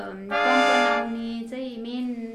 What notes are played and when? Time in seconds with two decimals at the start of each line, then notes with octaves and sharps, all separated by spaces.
0.30 G#3 D4 G#4 D5 F5